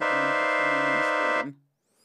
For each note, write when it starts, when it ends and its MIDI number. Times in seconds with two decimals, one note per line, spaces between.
0.01 1.41 63
0.01 1.41 71
0.01 1.41 72
0.01 1.41 74
0.01 1.41 76
0.01 1.41 77